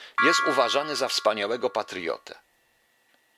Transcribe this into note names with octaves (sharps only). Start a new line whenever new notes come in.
C#6 D6 F6 G#6 B6 D7